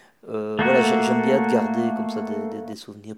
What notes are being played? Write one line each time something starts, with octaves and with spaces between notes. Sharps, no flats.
A3 A#3 F#4